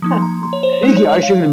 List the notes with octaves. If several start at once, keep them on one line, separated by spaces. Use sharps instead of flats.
F3 A#3 D#4 D#6
C6
A#5
C6
C#5
C5
C#5
G#3 D#4 C5
C#5
C#5
F5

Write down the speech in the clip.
Peki Ayşegül